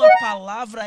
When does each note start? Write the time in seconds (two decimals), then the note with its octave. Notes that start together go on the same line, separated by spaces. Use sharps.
0.03 D#5
0.09 F#5
0.15 A#5